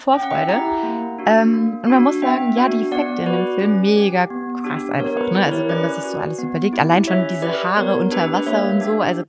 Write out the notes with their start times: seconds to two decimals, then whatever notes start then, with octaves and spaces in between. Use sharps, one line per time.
0.14 C#4 G5
0.22 F#5
0.30 E5 G5
0.49 E4 G4 F#5 A#5
0.83 A#3
1.18 D4 F#4
1.53 A#3
1.87 D4 F#4
2.22 B3 E5 G5
2.57 D4 F#4
2.92 B3 D5 F#5
3.26 F#4 B4 D5
3.61 C#4
3.96 G4
4.30 B3
4.64 D4 G4
4.99 B3 A#4 C#5
5.17 B4
5.34 E4 G4 B4
5.51 A#4 C#5
5.69 C#4 B4 D5
6.04 F#4
6.38 B3
6.73 E4 G4
7.08 C#4 C#5 E5
7.42 G4 B4 D5
7.77 B3 A#4 C#5
8.11 D4 G4 B4
8.29 B4
8.47 A#3 C#5 E5
8.81 D4 G4